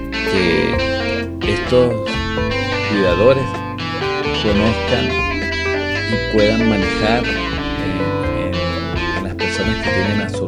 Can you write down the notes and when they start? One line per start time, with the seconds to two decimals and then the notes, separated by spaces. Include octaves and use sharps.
0.14 A3
0.36 A#3
0.79 C4
1.00 A#3
1.43 F3
1.64 E3
2.08 A3
2.51 C4
2.72 D4
2.84 G3
2.94 F3
3.80 E3
4.02 D3
4.23 D3
4.34 E3
4.45 E3
4.55 F3
4.66 G3
4.88 A3
5.09 F4
5.31 E4
5.52 E4
5.74 D4
5.95 E4
6.39 E4
6.60 D4
6.82 A#3
7.24 A3
7.36 F3
7.46 E3
7.57 D3
8.54 E3
8.97 F3
9.40 A3
9.83 A#3
10.04 A3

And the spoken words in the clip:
que estos cuidadores conozcan y puedan manejar eh, en, las personas que tienen a su